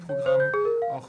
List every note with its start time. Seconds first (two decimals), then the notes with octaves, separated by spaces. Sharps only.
0.09 C#5
0.26 C5
0.40 G6
0.54 G#4
0.65 A#4
0.82 F5